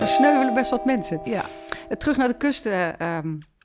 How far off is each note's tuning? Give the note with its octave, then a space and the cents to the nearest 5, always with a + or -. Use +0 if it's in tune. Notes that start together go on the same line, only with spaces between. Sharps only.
E4 +0 G4 +0 D#5 +0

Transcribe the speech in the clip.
er sneuvelen best wat mensen. Ja, Eh, terug naar de kust eh, ehm,